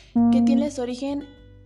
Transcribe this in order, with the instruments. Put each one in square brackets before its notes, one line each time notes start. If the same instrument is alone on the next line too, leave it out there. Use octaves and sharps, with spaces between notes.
[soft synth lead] A#3